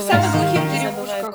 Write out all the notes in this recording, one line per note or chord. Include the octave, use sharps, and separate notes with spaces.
G#2 F5
D#3
D#3